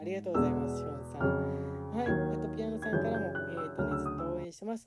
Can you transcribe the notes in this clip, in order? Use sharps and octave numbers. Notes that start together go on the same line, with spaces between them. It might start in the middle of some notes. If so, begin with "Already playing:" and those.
Already playing: G#2
E2 B2 G#3 E6
F2 C#3 F#3 F6
D#2 D#3 F#3 G#6
G#6
F#2 C#3 E3 G3 G6
G6
F#6
E6
D2 C#3 F#3 F6
E6
D#6
E6